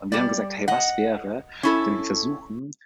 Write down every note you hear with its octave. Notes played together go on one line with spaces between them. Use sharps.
G3 D5
D#5 F#5
C#4 E4 A4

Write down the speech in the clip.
Und wir haben gesagt, hey, was wäre, wenn wir versuchen,